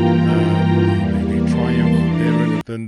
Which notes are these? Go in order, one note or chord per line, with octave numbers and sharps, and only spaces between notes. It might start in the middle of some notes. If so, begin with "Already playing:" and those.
Already playing: G2 E3 A#3 F4 G5 A#5
E2 E3 G3 A#3
A5 C6
E3 A3 D4 A#5 D6